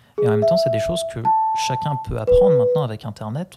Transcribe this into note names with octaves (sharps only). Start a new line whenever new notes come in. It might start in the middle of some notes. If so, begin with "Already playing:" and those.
G#4
E5
A5
B4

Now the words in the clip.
Et en même temps, c'est des choses que chacun peut apprendre maintenant avec Internet.